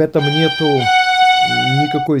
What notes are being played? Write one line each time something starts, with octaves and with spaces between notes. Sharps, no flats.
G5
F#5